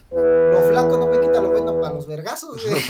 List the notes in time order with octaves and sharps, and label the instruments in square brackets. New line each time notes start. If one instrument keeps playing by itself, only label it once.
[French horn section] E2 E3 B4